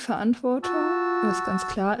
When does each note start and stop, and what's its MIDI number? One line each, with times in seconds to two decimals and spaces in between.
0.63 1.45 65
0.63 1.73 66
0.63 1.73 81
0.63 1.73 88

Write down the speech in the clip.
Verantwortung, was ganz klar